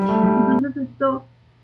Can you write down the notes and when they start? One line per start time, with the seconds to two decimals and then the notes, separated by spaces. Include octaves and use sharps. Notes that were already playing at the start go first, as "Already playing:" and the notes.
Already playing: G3
0.09 A3
0.23 G3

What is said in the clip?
Entonces esto